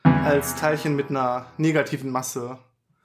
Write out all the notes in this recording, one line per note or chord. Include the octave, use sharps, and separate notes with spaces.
E2 C3 E3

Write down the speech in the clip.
als Teilchen mit einer negativen Masse